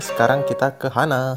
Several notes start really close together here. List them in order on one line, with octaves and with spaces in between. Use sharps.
G3 D#4 C#5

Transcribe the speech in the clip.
Sekarang kita ke Hana.